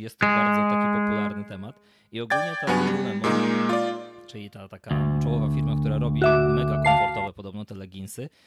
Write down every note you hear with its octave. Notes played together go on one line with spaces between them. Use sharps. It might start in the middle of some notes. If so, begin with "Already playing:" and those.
G#3
D5 G5 G#6 A6
G2 F#3 B3 F#5 G#5
G3
A#2 G#3 A#3 D#4
F4 D5
D2
F#4 E5 D6
F5 A5 C7